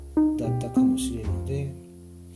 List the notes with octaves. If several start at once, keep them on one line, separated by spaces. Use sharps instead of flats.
D#4
B2
C4